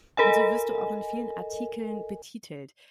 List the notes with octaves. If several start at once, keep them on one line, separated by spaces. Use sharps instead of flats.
A4 A#4 D#5 G#5